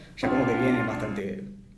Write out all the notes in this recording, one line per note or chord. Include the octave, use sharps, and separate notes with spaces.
C#2 C4 D4 F4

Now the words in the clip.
ya como que vienen bastante